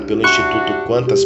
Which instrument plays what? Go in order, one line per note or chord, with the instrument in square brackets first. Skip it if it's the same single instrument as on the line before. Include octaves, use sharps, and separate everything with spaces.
[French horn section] D4 E4 F#4 [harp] C#6 [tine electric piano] F#6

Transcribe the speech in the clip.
pelo Instituto Quantas